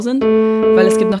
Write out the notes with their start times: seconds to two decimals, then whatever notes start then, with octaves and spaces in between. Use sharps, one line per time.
0.21 A3
0.63 A3